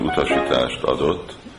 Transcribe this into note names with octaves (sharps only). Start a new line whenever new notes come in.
F#5
C#4 F4 G#4 D#5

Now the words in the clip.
Utasítást adott,